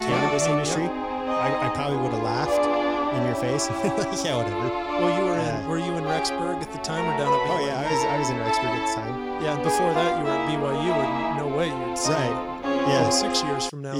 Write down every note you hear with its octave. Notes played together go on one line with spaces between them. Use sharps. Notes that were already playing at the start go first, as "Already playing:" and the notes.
Already playing: A3 F#4 A4
D4 D5
C4 D#4 G#4
D#4 D#5
B3 D4 F4 G#4
D4 D5
C#4 E4 G4
D4 F4 A4
D4 D5
C#4 F4 G#4
G4 G5
A3 C#4 F#4 A4
A#4 A#5
B4 B5
C#4 E4 A4 A#4 A#5
A4 A5
B3 D4 G4
G#4 G#5
F4 F5
A#3 D#4 E4 G#4 E5
E4 E5
C4 F4 A4
D#4 D#5
C4 C#4 F4 G#4 C#5